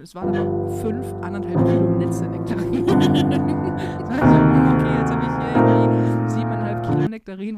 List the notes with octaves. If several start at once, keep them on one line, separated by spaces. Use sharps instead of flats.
G1 G2 F3
A1 A2 F3 C4 F4
G1 F2 D3
D2 C3 D#3 A#3
A#2 A3 C4 D#4 A#4
D3 F3